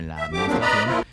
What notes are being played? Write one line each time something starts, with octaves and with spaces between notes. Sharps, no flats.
E5
D3 F3 G4 D6
E2 F3 F#3 A#3 C4 D4
B4 D5 D#5 A#5 B5
A#2 F3 E4 F4